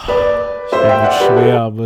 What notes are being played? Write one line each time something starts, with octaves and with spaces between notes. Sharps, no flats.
B4 D5
C5 E5
E5 G5
D5 F#5
G4 B4
F#4 A4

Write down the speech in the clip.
Ich glaube, wird schwer, aber